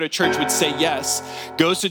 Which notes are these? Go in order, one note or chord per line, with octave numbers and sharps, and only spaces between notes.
F1 F#4 G6